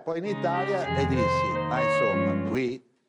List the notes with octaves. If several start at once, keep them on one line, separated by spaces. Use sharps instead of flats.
C#3 G#3 D#4
G4
F2 C3 D#3 G#3 G#4
C5
D#3 A#3 D#4
C#5
G2 F3 G#3 C#4 F4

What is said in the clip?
poi in Italia e dissi, ma insomma, qui